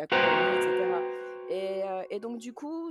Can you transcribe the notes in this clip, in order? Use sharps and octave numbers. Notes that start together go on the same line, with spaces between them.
F#4 B4 C5 G5 A#5